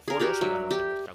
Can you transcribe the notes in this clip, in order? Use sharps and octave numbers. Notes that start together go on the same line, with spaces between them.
G#4 A#4
F#4 G4 A#4 D5
F#3 E5
G4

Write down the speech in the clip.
foro, síganos en nuestra